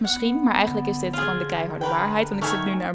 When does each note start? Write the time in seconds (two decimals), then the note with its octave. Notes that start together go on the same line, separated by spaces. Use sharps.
0.05 B3 F#5
0.65 D3
1.13 F4 G#4
1.51 D4
1.81 A#4 B4 G5
2.41 D#3 A3 C#5 E5 G#5